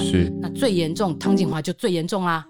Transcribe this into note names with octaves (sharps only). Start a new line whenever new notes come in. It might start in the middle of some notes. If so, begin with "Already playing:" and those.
Already playing: G2 E3 G3 C#4 G4
G3 B3 D#4 G4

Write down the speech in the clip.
是，那最严重，汤景华就最严重啦。